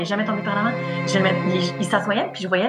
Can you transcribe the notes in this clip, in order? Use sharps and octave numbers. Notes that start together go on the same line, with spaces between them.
C#3 F3 C5